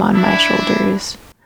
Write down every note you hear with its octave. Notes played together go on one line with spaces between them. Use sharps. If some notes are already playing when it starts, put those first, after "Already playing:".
D4 E4